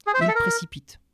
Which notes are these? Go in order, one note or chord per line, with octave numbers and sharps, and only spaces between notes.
G#4
C5
E5
A4
A#4